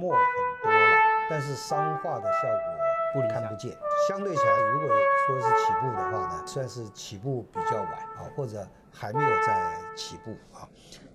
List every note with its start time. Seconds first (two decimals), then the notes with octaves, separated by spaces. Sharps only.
0.11 B4
0.64 A4
1.70 G4
2.24 E5
2.77 E5
3.83 D5
4.36 C#5
4.89 C#5
5.43 A4
5.96 F#4
7.55 A4
9.14 A4